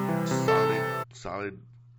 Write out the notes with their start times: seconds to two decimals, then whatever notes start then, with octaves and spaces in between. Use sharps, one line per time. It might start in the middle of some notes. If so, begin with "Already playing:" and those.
Already playing: C3 G3
0.09 E3
0.31 C3
0.48 A4